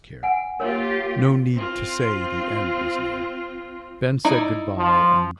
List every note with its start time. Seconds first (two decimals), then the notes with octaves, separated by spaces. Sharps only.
0.23 F#5 G#5
0.60 A#3 F4 G4 A#4 C#5 C6
1.54 C4 F4
4.25 D#4 E4 D5
4.78 F3